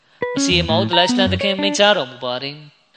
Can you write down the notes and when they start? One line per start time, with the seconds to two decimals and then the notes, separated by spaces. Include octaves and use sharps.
0.22 B4
0.37 C#4
0.50 E2
0.69 A2
0.93 A#5
1.09 B3
1.26 F#2
1.41 C#5
1.59 D4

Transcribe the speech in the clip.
မစီမောဒ်လိုင်စလန်တခင်မိန့်ကြားတော်မူပါတယ်